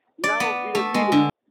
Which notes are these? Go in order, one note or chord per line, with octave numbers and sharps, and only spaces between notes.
D5
B3
A3
G#3
D3